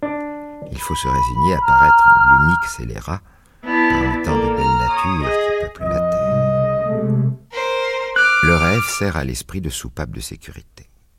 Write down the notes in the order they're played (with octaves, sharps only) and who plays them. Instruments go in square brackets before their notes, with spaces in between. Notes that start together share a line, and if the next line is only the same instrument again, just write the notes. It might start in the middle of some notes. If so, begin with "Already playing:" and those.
[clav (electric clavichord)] D4
[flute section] B5
A#5 F6
[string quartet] B3 E4 D5 A5
A#3 A4 A#4 D5
A#5 F6
C#5 D#6
G#4 D#5
[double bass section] F2 [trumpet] D#5
[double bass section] C2 G#2
C#3
C3 G#3 A3
[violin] A#4 C5
[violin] D6 F6 [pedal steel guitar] F#6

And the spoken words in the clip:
Il faut se résigner à paraître l'unique scélérat parmi tant de belles natures qui peuplent la terre. Le rêve sert à l'esprit de soupape de sécurité.